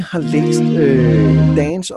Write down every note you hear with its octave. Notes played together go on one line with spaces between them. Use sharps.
D#3 A#3 F4
D#2 D#3 C4 D#4 C5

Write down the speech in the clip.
har læst øh, Dance,